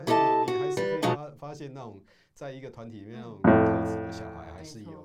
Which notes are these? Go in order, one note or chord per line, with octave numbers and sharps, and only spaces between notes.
E4 G4 A4 D#5 A5
F#4
G3 B4
B2 F3 F#3 G#3 D#4 F4
F2 A2